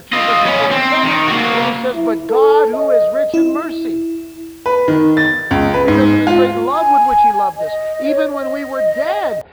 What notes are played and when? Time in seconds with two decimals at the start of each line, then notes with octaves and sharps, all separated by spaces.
0.13 F4 D#5
0.45 B3 C#4
0.71 C4
1.03 D#3
1.27 A#3 F#4
1.93 E4
2.30 A4
2.74 D#5
3.34 E4
4.66 B4
4.88 D#3
5.17 A6
5.51 C#2
5.74 B4
5.88 G#2
6.27 F4
6.69 G#5
7.58 D#5
8.07 C#5
8.31 D#5